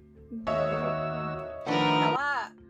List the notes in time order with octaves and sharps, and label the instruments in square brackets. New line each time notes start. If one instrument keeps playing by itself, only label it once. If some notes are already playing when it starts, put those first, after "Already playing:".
[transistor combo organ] D#2 F#4 E6 [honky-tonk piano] C#5 D#5 E5
[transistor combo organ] D#3 F3 A3 [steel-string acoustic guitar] D4 F#5 [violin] A#4 B4